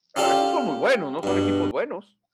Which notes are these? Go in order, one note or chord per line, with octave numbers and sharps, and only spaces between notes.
C#4 F4 G4 A4 D5 F5
G2 B2